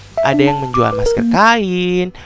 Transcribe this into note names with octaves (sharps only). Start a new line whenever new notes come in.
E5
D4
A5
D6
B4
A#4
A#3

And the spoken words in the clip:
Ada yang menjual masker kain,